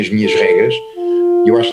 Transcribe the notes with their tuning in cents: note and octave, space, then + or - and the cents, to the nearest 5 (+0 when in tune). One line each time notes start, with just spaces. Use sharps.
A4 +10
F4 +5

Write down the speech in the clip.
as minhas regras, eu acho